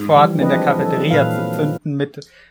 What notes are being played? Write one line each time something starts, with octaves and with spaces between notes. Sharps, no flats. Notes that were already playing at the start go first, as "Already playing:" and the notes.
E3 F3 G3
F3 G#3 C4 D4 B4 D#5
F#3 A4
A#2 E3 B4 F5